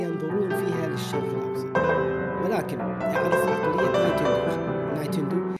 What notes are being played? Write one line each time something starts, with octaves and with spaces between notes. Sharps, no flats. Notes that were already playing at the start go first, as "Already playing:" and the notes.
Already playing: A3 G4
F#3
B2
A3 G4
B2
F#3
C3 A4
C3
C3
E2 C5
B4
C5
C3
F#1
F#3
B2
B1
B1 E5
C5
B2
C5
B1
A4
D2 B4
C5
C3
D5
D2
E5
B3 D5
E3
C3
A3
F#2
F#3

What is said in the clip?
ينظرون فيها للشرق الأوسط. ولكن أعرف عقلية نايتندو نايتندو